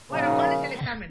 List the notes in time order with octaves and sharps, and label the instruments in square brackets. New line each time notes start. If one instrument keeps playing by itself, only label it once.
[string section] A#2 F3 A#3 D#4 F#4 [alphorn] C#3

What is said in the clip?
Bueno, ¿cuál es el examen?